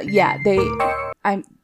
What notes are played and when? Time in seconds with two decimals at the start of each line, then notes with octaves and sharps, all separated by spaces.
0.07 C#3 C7
0.56 D2 A2 A#4 D6
0.80 C#5 D#5 G5 C6 E6 C#7